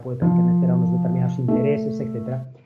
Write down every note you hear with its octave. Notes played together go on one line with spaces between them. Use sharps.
F3
A3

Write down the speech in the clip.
puede pertenecer a unos determinados intereses, etcétera.